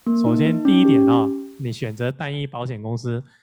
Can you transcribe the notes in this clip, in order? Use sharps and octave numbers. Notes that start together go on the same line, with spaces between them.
A#3
D#4
D#4
C#4
G4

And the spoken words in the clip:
首先第一点啊，你选择单一保险公司。